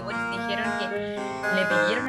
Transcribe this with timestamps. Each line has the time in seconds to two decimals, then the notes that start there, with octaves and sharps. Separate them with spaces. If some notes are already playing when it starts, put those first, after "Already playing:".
Already playing: A#2
0.09 A#3 A#4
0.36 A#3
0.63 G#3
0.89 G#3
1.16 C3
1.42 G#3
1.69 G#2 C5